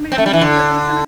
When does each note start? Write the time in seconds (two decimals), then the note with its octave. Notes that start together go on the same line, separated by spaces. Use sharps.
0.12 C4
0.18 A3
0.26 G3
0.33 E3
0.41 D3